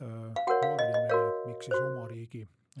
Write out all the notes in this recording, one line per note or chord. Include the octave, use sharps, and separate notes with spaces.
F5
F#4 A#4 C#5 F#5
F5
D#5
D#5
F#4 A#4 C#5 F5
F#4 C5